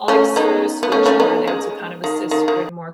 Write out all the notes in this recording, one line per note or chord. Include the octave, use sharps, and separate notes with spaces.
A3 C#4
B3 D#4
B3
A3 C#4
A3 C#4
B3 D#4
G#3
D#3
D#3
D#3